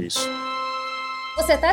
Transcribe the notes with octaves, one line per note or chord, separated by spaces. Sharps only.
C4 C6 E6